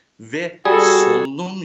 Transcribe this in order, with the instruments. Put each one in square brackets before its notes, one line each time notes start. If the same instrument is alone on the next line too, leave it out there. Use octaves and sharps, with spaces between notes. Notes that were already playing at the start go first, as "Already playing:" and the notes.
[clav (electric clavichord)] G3 G#4 [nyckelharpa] F#4 A4